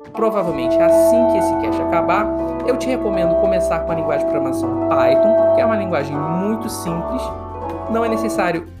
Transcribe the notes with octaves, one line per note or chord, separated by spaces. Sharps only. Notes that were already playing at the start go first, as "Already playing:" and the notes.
Already playing: D4
A3 E4 F#5
E5
F#5
A3 C#4 E4 A5
G5
F#5
G5
F#5
G3 B3 E4 D5
F#3 B3 E4 B4
C#5
E5
G3 D4 G5
F#3 C#4 E4
F#3 B3 D4 E5
E5
G5
G5
F#3 A3 C#4 G5
F#3 B3 D4 F#5
A3 D4 D5
B4
F#3 C#4 E4 C#5
C#5
C#5 D5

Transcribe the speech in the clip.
provavelmente assim que esse cast acabar, eu te recomendo começar com a linguagem de programação Python, porque é uma linguagem muito simples, não é necessário